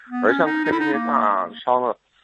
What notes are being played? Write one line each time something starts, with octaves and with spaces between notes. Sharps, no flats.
B3
C#4
D#4
D#4
E4
D#4
A#3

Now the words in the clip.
而像 K 那些大商呢。